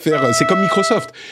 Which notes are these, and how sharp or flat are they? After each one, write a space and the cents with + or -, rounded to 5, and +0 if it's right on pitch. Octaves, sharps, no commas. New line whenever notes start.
E5 -10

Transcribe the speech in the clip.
faire c'est comme Microsoft.